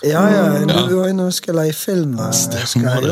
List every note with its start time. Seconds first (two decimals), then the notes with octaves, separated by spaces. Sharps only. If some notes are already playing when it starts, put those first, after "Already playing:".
0.15 D#3 G3
2.16 C3 F3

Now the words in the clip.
Ja, ja. Du Ja. var inne og skulle leie film der. Stemmer.